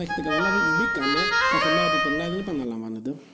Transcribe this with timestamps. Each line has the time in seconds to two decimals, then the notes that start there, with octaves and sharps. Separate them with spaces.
0.09 G#5
0.29 D#5
0.39 A#4
1.01 G#4
1.16 G#4
1.31 A#4
1.41 C5
1.52 C#5
1.62 D#5